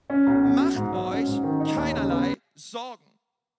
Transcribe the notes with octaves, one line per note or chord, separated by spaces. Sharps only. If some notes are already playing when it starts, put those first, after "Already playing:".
C#4
B1
B2
F#4
G#2
F#3
C#4
G#2
D#3
D#4
D#2
C#3
B3